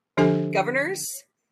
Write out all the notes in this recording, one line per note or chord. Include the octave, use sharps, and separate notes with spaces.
D3 F3 D4 G4 A4 G#5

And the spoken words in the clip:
governors